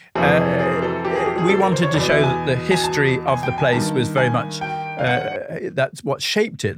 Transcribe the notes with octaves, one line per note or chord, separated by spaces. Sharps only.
F2 C3 E3 G#4
G#4
A4
G4
G#4
G4
G#4
A4
A#4
C5
C#5
E2 B2 D5
E5
G#5
G#5
A5
G#5
G5
G#5
G2 D#3 A5
G#5
G5
F5
F#5